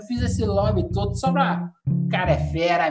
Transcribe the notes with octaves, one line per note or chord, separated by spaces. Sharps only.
D1 F#2
B1 F#2
F1 A#1
F3
C#3 F3
D#2 D3